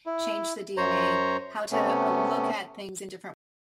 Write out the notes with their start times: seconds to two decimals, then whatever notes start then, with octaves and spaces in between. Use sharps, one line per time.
0.06 E4
0.77 F#2 C5 C#5 A#5
1.72 C3 A3 B3 C#4